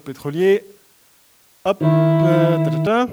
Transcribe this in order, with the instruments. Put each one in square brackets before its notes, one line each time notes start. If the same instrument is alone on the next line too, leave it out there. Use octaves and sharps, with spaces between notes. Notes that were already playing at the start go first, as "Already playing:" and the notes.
[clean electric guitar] D#3 [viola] E4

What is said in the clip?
pétrolier. Hop, euh,